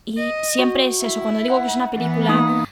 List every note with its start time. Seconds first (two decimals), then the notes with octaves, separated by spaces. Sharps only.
0.17 D#5
0.59 F#4
1.00 E4
1.50 F#5
1.93 E3 B3
2.28 A#3 D#4 D#6